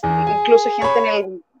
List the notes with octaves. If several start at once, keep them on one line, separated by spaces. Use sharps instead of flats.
E2 G#4
G#5
C#5 B5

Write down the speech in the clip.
incluso gente en el,